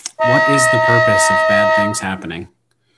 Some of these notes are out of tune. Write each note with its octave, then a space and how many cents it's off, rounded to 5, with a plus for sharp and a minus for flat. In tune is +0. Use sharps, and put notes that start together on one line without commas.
D#5 +40 A#5 -20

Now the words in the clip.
What is the purpose of bad things happening?